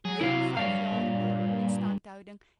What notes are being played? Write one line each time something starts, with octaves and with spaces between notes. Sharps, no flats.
F#3 G#4
C3 F#3 E4 F5
G2 C#5 D5 F5
A#2